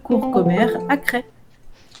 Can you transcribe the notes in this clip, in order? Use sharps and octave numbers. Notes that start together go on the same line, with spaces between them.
C4
C4
B3
F3
A4